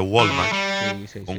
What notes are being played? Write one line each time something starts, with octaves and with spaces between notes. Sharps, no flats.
E3
C#3
A3
G3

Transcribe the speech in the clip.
Walmart, sí, sí. con